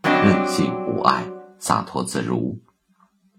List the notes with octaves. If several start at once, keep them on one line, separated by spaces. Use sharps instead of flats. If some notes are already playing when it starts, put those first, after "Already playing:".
F#3 G3 C4 D4 D#5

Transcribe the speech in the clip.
任性无碍、洒脱自如。